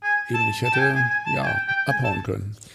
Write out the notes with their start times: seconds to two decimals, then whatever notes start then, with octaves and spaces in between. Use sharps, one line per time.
0.03 G#5
0.34 A5
0.65 A5
0.74 G5
0.80 G#5
0.96 G#5
1.10 G#5
1.26 A5
1.43 G#5
1.46 G5
1.68 G5
1.88 G#5
2.04 A5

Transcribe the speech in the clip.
eben nicht hätte, ja, abhauen können.